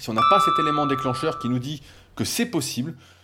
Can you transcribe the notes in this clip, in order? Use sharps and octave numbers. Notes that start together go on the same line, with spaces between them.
D6 E6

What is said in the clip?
Si on n'a pas cet élément déclencheur qui nous dit que c'est possible,